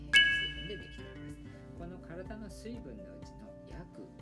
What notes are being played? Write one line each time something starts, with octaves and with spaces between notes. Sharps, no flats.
G#6 C#7 E7 F#7